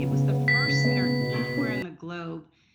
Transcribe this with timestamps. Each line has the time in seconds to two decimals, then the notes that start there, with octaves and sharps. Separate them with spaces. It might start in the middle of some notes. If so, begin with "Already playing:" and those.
Already playing: C#3 B3
0.11 C#3
0.29 B3
0.48 C#3 B6
0.66 C#3
0.85 B3
1.02 C#3
1.21 B2
1.39 B2
1.57 C#4